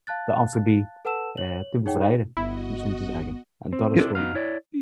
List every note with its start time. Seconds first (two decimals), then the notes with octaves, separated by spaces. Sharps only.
0.07 F5 A5 F#6 A6
1.05 A4 B4 F#5 A5 E6 E7
1.37 C#5 F#7
1.86 D#4 G#4 C#5 F#5 G5
2.37 G1 B3 E4 F#4 D#5
3.73 C4
3.99 C4 D4 E4 A4
4.15 B3 D#4 F#4 F5
4.35 E4 C#5 D5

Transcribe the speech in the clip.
de amfibie eh, te bevrijden, om zo te zeggen. En dat is Ja. gewoon